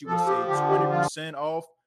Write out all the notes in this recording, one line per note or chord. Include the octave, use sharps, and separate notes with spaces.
F3 A4
G4
D3 G4
G4
F3 F4